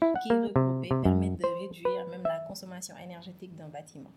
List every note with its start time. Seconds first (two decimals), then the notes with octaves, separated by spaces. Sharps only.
0.02 E4
0.16 F#5
0.30 A#3
0.56 C3
0.91 C3
1.05 F#2
1.44 C5
1.85 B4
2.25 E5